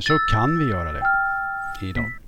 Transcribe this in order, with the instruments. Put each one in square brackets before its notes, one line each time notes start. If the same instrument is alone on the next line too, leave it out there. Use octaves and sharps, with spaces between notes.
[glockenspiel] E6 A6
[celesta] G5 F6
B6